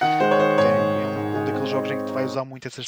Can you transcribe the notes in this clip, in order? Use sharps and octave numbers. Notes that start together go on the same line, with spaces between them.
D#3 F#5
G#3 C5
C#5
D#3 C5
G#2 C#5
D#3
D#3
G#2
G#3
C4
D#4
C4
D#4